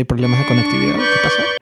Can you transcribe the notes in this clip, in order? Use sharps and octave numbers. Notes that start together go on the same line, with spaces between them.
D4 C#6
B4 D5 C#6 G6